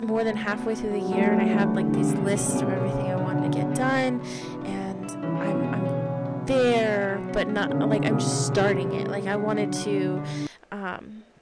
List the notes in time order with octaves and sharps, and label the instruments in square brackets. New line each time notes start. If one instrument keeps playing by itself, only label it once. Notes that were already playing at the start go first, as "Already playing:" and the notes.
Already playing: [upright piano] A3 B3
[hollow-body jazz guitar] C#2
C#2
B2
B2
[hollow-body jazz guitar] C#2 [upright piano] F#3
[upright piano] G3
[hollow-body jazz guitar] F#3 [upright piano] A3
[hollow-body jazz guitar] F#3 [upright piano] G3
[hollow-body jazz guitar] G2 [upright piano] E3
[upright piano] D3 [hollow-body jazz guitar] A3
[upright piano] C#3 [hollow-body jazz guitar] G4
[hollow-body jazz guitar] G3
[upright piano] B2
[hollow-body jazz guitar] C#4
[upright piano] B2
C#3
[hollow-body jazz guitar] G4
[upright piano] C#3 [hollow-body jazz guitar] C#4
[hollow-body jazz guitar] E2
[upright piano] D3 [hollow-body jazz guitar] F#3
[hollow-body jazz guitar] F#3
B2
B2
B1
B2
E3
G2
G2
E4
[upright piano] E3 [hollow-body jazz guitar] C#4
[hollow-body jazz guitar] C#4
[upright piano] B2
[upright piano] C#3 [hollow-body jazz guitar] C#4
[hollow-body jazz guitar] C#4
B1
B1
B2
B1
B2
F#3
C#4
C#4
[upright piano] D3
[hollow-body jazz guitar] B1 [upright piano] C#3
[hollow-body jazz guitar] E3
[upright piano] B2
[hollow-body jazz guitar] B1 [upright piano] C#3
[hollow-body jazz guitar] E3
[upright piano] G3 [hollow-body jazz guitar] A3
[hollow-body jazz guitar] F#2
A3
F#2
D3
F#3
D3
D2
D3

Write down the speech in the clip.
more than halfway through the year, and I had like these lists of everything I wanted to get done, and I'm I'm there, but not like I'm just starting it. Like I wanted to um,